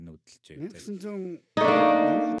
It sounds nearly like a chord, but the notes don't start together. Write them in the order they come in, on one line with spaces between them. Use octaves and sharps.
D#4 A3 D4 A#3